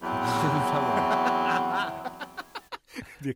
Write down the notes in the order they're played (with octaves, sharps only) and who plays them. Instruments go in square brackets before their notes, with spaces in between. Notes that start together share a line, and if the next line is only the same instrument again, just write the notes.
[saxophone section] E2 F#3 C4 E5 F#5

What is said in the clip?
갇힌 상황. 네,